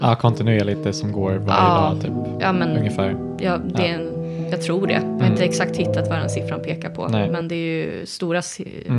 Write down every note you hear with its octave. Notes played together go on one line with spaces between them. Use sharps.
D#3 G#4
D#3
G#2
D#3
B2
B2
E2 G4
E2
E3
E3
A2 F#4
E3 G4
G#2 C5
E3 D5
E3
E3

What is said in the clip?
ja, kontinuerligt det som går varje Ja. dag typ? Ja, men, Ungefär. Ja, det Ja. är en, jag tror det. Jag har Mm. inte exakt hittat vad den siffran pekar på. Nej. Men det är ju stora Mm.